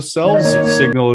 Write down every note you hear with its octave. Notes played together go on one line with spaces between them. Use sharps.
D#3 C#5
D#5
A#3 C#5
A#3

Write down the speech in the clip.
cells signal